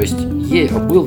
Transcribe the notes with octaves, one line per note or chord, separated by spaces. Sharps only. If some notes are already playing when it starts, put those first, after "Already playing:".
Already playing: F2 C3
B3
D4
C4
A3